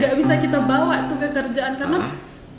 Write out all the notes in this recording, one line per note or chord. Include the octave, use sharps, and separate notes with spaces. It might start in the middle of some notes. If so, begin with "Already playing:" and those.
C3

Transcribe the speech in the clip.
nggak bisa kita bawa tuh ke kerjaan karena Ah.